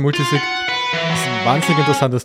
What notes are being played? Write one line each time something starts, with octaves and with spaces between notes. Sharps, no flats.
F4
F#5
B4
E3
F#3
C#4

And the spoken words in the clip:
Multisig ist ein wahnsinnig interessantes